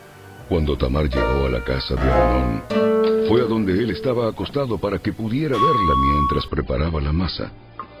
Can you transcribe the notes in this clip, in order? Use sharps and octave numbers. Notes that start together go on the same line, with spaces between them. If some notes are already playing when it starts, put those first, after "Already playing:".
A#4 D5
C2 E5
B3 D#4 F4 G#4 C5
A3 D5
C#6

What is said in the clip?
Cuando Tamar llegó a la casa de Amnón, fue a donde él estaba acostado para que pudiera verla mientras preparaba la masa.